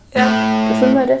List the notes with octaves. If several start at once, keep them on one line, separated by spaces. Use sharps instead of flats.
A2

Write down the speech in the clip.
Ja. Kan du følge mig i det?